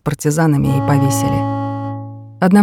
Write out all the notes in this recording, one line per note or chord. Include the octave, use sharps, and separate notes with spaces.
A2 C#4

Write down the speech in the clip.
партизанами и повесили. Одна